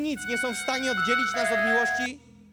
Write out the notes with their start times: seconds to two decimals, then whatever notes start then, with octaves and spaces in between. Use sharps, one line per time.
0.17 F#5
0.98 E6
1.34 G#3 E5 F5
1.67 F#5 G#6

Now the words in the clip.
nic nie są w stanie oddzielić nas od miłości